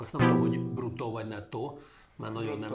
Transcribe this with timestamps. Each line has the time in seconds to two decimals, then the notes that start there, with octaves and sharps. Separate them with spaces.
0.19 B2 F3 B3 E4 G4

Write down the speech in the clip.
Azt nem tudom, hogy bruttó vagy nettó, már nagyon bruttó.